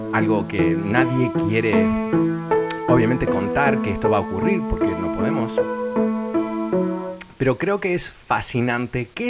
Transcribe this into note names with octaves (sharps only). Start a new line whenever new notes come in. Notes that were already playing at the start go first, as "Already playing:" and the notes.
Already playing: A2
E3
E3
E4
E3
A3
E3
A4
E3
B3
A3
A4
A3
E4
A3
B4
A3
E4
F#3